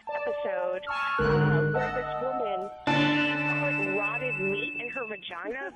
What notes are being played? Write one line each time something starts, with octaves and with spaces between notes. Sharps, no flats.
D5 A5
G#5 A5 C#6 E6 F6
G#1 D3 G#3 A#4 F#6
D#5 F#5 A5 E6
D3 C#4 D4 A5 E7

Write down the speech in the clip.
episode, uh, where this woman she put rotted meat in her vagina.